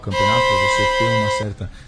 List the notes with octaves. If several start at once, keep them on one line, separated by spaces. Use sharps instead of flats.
C5 B5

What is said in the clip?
campeonato, para você ter uma certa